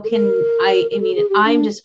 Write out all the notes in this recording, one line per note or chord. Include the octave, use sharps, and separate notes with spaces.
A4
A#4
A#4
A4
G#4
G4
D4